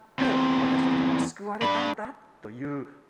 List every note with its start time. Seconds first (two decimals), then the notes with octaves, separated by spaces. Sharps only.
0.19 E2 C4
1.62 D4 B5